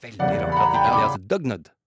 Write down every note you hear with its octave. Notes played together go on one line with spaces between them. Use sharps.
E2 C#3 E3 G3 A#3 D5 F#5
B5
F#5 A#5
G5 B5
C#3 B5 D6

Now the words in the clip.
Veldig rart at ikke Ja. det altså dugnad.